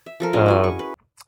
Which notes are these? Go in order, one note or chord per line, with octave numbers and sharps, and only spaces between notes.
E5
F3 A4 A#4
C#4 D4 F4 G#4
E4 F#4 G#5
C#6
B4